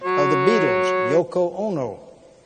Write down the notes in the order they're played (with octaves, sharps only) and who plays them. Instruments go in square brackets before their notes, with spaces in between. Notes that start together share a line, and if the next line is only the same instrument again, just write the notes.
[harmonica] F#3 C#5